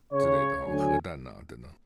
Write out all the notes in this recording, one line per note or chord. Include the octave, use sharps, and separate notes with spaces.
C#3 C#5
D2 F#3 G#5